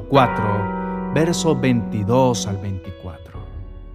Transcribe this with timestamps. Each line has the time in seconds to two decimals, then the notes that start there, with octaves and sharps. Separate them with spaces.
0.15 F#3 G4 A#4 B4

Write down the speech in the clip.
4, versos 22 al 24.